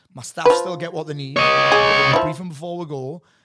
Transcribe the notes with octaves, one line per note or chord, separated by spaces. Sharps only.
F3 B4
C#5 D#5
G#4
F3 E4